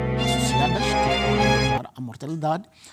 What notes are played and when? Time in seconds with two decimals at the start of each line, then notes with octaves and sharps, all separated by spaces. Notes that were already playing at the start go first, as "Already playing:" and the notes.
Already playing: C2 B2 A3
0.17 F5
0.47 A5
0.77 C2 C3 G#3 G#5
1.07 F5
1.37 G#5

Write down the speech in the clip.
associadas, que podem levar à mortalidade.